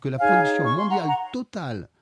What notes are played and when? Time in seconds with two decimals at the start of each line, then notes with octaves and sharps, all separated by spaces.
0.19 D#4 G#4 C#5 F5 G#5
0.64 C#6
0.76 C6
0.90 F#5 A#5
1.07 F#5 A#5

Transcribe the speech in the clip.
que la production mondiale totale